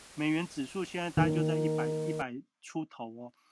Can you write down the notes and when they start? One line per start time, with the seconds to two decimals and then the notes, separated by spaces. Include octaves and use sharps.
1.17 D#3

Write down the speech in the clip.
美元指数现在大概就在一百一百出头哦。